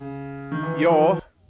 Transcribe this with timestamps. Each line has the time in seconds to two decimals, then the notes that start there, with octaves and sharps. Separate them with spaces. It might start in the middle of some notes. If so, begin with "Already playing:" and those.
Already playing: C#3
0.52 D#3
0.63 E3
0.74 E3
0.85 F3